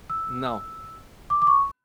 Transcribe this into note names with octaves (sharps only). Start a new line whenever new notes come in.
E6
D6
D6
C#6